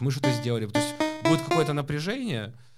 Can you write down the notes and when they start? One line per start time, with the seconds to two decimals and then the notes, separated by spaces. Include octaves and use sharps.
0.24 D4
0.75 D4
1.00 D#4
1.25 E4
1.51 F4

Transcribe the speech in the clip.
мы что-то сделали, то есть будет какое-то напряжение,